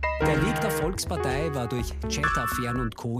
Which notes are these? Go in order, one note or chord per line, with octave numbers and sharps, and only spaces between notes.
D#5 B5 A#6 C7 E7
C#2 D#3 A#4
F#4 G#4
A3
C#6 D6 E6 F#6 G#6 A6